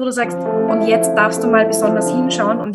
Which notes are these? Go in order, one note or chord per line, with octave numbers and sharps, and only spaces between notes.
F3
A3
E4
F3
F3
A3
E4
F3
D3
F3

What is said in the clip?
wo du sagst, und jetzt darfst du mal besonders hinschauen und